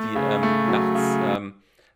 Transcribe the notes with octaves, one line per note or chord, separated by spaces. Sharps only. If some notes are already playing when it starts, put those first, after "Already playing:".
Already playing: A3
C#3
A3
F#3
C#3